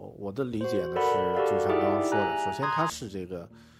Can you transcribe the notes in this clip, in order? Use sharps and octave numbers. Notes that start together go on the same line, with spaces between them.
F#4 C5
A4 A#4 D5 F#5 B5
F#4 G4 A4 D5 F5 F#5
D#4 E4 G4 G#4 D5 E5
G#5 A#5 F#6
A#5 C6 D#6 F#6 G#6